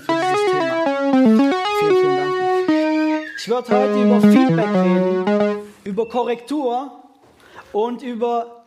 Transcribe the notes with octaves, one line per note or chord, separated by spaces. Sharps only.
E4
F#4
G#4
F#4
E4
C#4
C4
A3
C#4
F#4
G#4
F#4
D#4
G#3
G#3
C4
E3
G#3
F#3
G#3
G#3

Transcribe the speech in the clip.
für dieses Thema. Vielen, vielen Dank. Ich werde heute über Feedback reden, über Korrektur und über